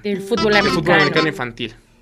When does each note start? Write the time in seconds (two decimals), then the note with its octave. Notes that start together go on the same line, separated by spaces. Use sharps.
0.13 G3
0.37 D2 E4
0.52 E4
0.61 D2 B3
0.69 C4
0.85 D3
1.00 D4
1.09 G3
1.16 C4